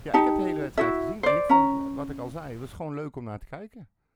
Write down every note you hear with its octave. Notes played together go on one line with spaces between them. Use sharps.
D#4 G4 A5
E4 F#4 G#4 E5
C5 D5
C#4 A#5